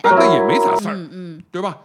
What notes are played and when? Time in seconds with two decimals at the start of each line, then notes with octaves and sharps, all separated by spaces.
0.04 A#4
0.11 F#3
0.17 E4